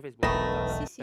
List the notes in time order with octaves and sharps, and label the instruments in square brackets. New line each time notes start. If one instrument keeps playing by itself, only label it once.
[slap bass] E1 B1 [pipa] D#3 A3 [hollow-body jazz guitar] B4 D#5